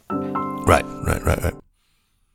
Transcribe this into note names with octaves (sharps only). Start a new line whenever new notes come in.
G2 D3 C4 E6
C6 E6